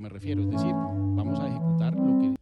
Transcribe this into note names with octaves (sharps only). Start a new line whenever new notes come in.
G2
E3 A3 C#4
G2
E3 A3 C#4
E3
G3 C4